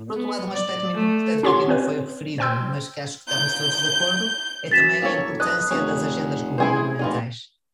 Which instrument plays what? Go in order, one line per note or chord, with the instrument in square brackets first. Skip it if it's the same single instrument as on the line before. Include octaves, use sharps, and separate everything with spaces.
[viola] B3
D5
A3
[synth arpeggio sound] C#4 F4 G4 C#5 F#5 C6
C4 C#4 B4 C#5
C5 C#5 G5 C6 E6 G6
[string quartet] G6
[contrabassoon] F#2 [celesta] A6 B6 E7
[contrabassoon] E1 [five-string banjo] A#3 A4 C#5
[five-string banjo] A4 B4 D#5 [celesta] D#6 F#6
[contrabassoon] F1 [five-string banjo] C#4
[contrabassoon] A1 [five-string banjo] E4 G#4 C5
[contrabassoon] F1 [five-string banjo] E3 F4 D#5